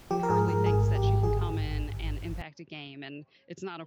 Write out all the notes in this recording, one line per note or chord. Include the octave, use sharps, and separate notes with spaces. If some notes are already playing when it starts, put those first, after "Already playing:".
F3 G4
A#4
G#2 G#4
G#2 A#4
G#1 G#4
G#1
G4
G#1
G1 G#4